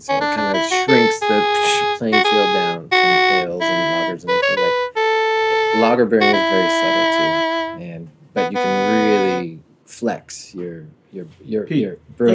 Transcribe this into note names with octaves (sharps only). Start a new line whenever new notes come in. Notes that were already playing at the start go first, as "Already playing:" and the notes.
C#4
D4
D4
E4
F#4
A4
G#4
F#4
G#4
F#4
E4
B4
C#5
B4
A4
F#4
E4
B3
B3